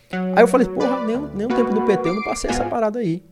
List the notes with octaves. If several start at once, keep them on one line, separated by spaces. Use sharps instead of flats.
F#3
B4 D5
D2
A#3 F#4 B4
D6 C7 D7
G#2 B3 F4 F#4 G#5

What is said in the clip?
Aí eu falei, porra, nem, nem tempo do PT eu não passei essa parada aí,